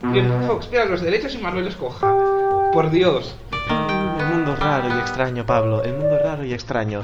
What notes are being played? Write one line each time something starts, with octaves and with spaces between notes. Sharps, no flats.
B2
G4
D5
D#3
G5
B3
G3
B3
C#5
D5